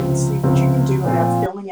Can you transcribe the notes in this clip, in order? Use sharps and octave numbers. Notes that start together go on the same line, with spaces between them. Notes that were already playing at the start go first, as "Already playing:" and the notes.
Already playing: C#2 C3 F3 C4 F4
C#2 C3 F3 C4 F4
A#2 F3 A3 C4 F4